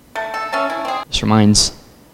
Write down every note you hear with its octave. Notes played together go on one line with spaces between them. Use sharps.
A3
A4
C#4 E5 A5
E4
C4 G#4